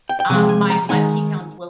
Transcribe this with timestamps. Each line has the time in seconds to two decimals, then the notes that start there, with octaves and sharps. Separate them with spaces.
0.09 G5
0.20 G5
0.30 C3 F3 G#3 G#5
0.49 G#5
0.70 A#5
0.89 D#3 G#3 C4 D#4 G#5